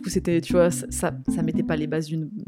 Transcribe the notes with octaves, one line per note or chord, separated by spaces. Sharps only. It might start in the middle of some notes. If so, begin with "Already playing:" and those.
Already playing: B3 D4
C2
C3
C2 B3 D4
C3
C2
C3
D2 A3 C4
A3 C4
D3
G#3 B3
D2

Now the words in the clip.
coup c'était tu vois, ça, ça, ça mettait pas les bases d'une